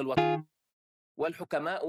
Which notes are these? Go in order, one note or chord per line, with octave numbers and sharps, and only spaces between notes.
D#3 F4 G#4